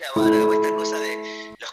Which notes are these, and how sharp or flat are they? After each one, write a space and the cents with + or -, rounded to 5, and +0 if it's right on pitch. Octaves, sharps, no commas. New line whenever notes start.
A3 -40 E4 -10 C5 +0